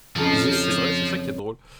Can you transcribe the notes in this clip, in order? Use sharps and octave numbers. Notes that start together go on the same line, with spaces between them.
F2 C#3 F3 D#4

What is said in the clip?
C'est vrai, c'est ça qui est drôle.